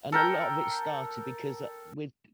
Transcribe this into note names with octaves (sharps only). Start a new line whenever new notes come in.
A4 A#4 G5